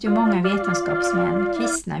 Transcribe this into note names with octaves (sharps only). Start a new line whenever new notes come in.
F4 D5 F5
F4
G4 D5 F5
F4
E4